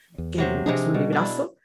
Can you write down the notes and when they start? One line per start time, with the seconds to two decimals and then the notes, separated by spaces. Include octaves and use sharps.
0.18 E2
0.38 C3 F#3 C5
0.66 C3 F3 D4 D#4 G#4
0.94 B2 G3
1.13 D4 E4